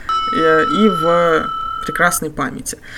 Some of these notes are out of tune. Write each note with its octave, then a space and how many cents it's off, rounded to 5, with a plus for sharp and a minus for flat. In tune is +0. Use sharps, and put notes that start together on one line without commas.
E6 -5
E6 +45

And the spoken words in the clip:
э, и в прекрасной памяти.